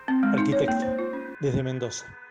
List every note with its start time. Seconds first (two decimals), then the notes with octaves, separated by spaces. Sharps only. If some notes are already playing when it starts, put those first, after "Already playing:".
0.08 C4
0.23 G#3
0.38 D#4
0.52 C#5
0.68 A#3
0.82 C5
0.99 F4
1.13 C#4